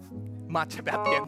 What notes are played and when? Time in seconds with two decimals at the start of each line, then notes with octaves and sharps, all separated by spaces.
0.92 G#3
1.06 C#5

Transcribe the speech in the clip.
much about the end